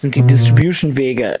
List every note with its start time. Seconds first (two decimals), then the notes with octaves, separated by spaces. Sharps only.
0.15 B2
0.36 A#2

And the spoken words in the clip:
sind die Distribution-Wege,